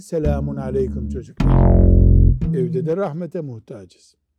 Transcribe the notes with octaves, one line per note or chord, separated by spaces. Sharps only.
D2 G#3
F1 C2
D#3 E3